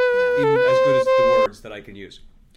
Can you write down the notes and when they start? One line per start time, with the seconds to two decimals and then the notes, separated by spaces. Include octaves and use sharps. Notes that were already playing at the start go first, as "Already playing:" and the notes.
Already playing: B4
0.43 A4
0.56 B4
0.68 C5
1.05 C5